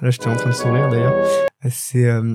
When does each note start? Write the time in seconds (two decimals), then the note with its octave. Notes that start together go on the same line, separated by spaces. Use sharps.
0.19 G#1 G#2 G3 B4
0.57 B1 B2 G3 C#5
0.95 E2 B2 G3 C#5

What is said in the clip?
Là, j'étais en train de sourire d'ailleurs. C'est